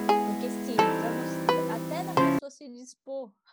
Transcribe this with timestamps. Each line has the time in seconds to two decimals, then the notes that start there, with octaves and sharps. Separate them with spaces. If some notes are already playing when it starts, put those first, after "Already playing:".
Already playing: G#3 B3 E4
0.09 G#4
0.78 E3 G3 C4 D#4 A4
1.49 B4
2.17 C#3 F3 A#3 C#4 E4 C5